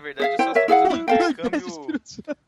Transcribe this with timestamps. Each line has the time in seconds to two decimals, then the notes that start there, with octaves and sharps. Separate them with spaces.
0.20 G#4 E5 F5
0.39 E4 C5 G5
0.55 A#4 C#5 E5
0.68 E4 G#4 F5 F#5
0.90 E4
1.08 A4 F5 G5